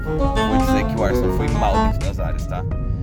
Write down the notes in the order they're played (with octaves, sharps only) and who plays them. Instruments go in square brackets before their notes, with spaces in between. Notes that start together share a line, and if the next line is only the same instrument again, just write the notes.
[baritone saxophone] D#3
C#4
A3
C4
C4
A3
F#2
B2
F#2
D3
G#3
A3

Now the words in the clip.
vou dizer que o Arsenal foi mal dentro das áreas, tá?